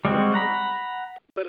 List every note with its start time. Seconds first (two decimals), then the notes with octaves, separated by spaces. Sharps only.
0.05 G3 G#3 C4 F#4
0.34 F#5 A#5 B5